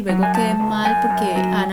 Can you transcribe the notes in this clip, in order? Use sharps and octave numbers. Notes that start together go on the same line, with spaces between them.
F#3
G#5
C#2 A5
C#2
F#2 G#5
F#2
F#3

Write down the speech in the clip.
luego queden mal porque han